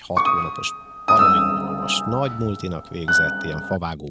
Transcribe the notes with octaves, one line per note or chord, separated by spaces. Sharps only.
C#6
D#6
D#6
E6
F#6